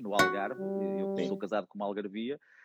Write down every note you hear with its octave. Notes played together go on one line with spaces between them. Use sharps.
F#4
G3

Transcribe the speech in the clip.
no Algarve, eu que sou casado com uma algarvia,